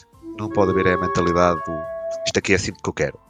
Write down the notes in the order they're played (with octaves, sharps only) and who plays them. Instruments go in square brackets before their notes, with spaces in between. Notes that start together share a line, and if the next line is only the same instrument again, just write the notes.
[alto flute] E4
[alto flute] G4 [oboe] C#5
[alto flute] E5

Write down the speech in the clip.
não pode haver a mentalidade do isto aqui é assim que eu quero.